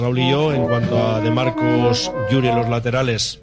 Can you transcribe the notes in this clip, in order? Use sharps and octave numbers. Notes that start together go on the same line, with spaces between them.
F3
E2
D5
B2
D#4
E4
D#4
B3
F#3
C5
A#3